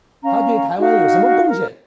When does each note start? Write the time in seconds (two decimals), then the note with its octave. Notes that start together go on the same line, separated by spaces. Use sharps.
0.22 C#4 F5 A#5
0.78 D#4 F#4 F5
1.48 A#4